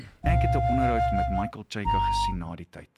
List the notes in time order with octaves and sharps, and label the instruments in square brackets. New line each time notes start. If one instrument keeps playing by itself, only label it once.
[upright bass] C2 A#2 [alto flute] F5
[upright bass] G1 [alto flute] A#5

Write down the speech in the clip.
Ek het 'n onderhoud met Michael Chayka gesien na die tyd.